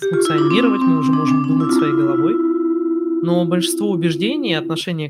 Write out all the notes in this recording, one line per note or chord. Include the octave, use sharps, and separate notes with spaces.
G4
F4
E4
D4
C4
C4
D4
C4
D4
E4
F4
E4